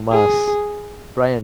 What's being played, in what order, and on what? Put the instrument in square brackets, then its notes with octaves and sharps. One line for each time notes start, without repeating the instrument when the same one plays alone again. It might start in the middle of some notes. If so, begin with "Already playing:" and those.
[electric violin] G#4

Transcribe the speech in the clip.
mas Brian